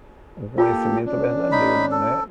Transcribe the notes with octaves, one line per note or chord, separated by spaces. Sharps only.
A#3 F4 G4 A4
C#4 D4
D#4 B5
A4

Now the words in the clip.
o conhecimento verdadeiro, né?